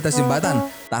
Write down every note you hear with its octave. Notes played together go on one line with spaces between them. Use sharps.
B3
C#4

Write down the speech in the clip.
atas jembatan. Tak